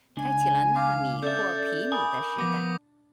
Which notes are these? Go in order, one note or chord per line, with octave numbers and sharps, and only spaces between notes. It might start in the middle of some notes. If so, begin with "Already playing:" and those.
C#2 D4 G#5
F5 D6
C#4 A4 D5 E5 G6
A#4 G#5 B5 D#6
F3 B3 D6 A#6